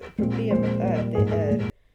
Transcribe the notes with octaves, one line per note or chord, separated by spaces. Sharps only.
A#2 G#3 C4
A#2 F3 G#3 C4 C5
A#2 G3 A#3
G#2 F3 A#3 G#4
G#4
A#2 G#3 G#4